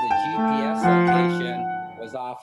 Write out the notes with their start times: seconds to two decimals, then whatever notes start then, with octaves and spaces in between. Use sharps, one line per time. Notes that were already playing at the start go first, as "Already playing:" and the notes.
Already playing: A5
0.10 G5
0.34 A3
0.82 F3 F#5
1.07 F#5